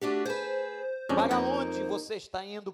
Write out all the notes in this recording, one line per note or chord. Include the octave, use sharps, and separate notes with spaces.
A3 D4 F#4 G4
G#4 B4 C5
F2 G#3 C#4 D4
F2 A#3 D#4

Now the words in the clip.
Para onde você está indo?